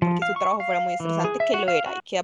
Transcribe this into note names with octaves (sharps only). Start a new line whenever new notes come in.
F3
F5
C#6
F5
E3
G#4
E5
F#4
F5
F#4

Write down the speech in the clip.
porque su trabajo fuera muy estresante, que lo era y que